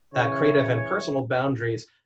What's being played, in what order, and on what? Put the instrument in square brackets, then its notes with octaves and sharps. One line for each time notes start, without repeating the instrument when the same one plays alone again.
[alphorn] C#3 [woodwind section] E3 C#5